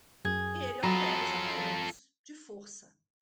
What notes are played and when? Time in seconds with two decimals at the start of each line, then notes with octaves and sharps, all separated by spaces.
0.25 F#2 G#4 G#6
0.83 F#3 F4 G#4 A4 A#5 B5